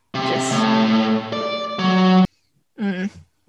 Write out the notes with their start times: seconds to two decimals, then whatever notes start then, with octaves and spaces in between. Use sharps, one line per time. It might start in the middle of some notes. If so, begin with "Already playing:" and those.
0.15 C3
0.52 A2
1.33 D5
1.79 F#3